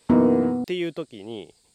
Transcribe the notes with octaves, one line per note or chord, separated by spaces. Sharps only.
F#2 E3 A#3 B3 D#4